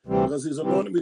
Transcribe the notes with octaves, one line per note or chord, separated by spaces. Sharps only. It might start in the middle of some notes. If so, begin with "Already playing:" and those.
D2 C3 E3 G3 C4
D2 C3 E3 G3 C4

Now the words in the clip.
because he's anointed me